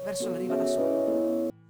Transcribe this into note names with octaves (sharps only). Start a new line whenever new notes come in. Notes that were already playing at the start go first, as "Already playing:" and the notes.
Already playing: C#5
B3 F#4 A4
C#4 G#4 C#5 E5
C#5 E5
C#4 E4 G#4 B4 D#5
C#5
B3 E4 A4